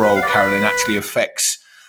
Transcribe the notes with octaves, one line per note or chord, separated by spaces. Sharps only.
B4
F#5
F5
D5
B4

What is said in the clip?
role, Carolyn, actually affects